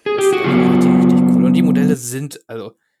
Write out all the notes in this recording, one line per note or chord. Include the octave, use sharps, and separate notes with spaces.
G#4
G4
F#4
C#3 F#3 B3 F4